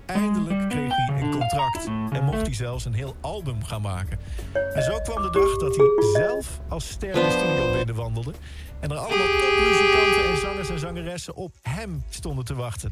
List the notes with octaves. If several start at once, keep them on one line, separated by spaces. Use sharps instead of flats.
G#3
G3
B3
G5
C#3
D3
F5
A#5
E4
A2
C#3
A3
C#5
D#5
D6
G4
G#4
F4
D#5
F3 B3 D4 C5
G4 G#4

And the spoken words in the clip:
Eindelijk kreeg hij een contract en mocht hij zelfs een heel album gaan maken. En zo kwam de dag dat hij zelf als ster de studio binnenwandelde... en er allemaal topmuzikanten en zangers en zangeressen op hem stonden te wachten.